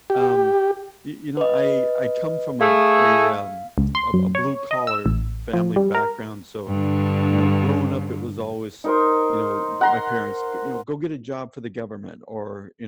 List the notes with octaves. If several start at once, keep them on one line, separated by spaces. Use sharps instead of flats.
G4
B4 D#5
A3 G#4 F5
C#2
C6
F#2
C#5
D#5
E6
A1
F3
G3
A#4
G2 D3
D#4 A#4 C5
F#5 A#5 C6